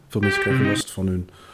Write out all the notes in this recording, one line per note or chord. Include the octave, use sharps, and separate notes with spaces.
G4
C3
D#4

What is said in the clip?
Veel mensen krijgen last van hun